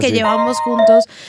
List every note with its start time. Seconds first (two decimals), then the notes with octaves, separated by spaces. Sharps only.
0.24 D#5 A#5 C6
0.79 E5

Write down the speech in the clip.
que sí. llevamos juntos,